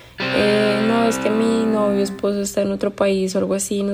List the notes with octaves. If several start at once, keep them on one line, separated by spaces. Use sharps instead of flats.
G3 C4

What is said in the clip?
eh, no, es que mi novio, esposo está en otro país o algo así, nos